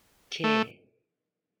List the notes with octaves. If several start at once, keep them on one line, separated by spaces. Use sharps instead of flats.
A3